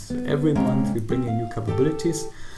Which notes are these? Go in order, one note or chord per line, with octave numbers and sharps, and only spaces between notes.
B3
C3 G#3 A#3 C#4 G5 A#5
C4
F5
G4 A4 G5 A5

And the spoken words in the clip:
So every month we bring in new capabilities.